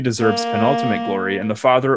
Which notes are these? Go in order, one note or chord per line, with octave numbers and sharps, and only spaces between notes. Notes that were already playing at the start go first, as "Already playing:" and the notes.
A#3